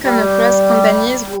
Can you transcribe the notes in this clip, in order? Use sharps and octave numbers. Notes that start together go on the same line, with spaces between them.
G3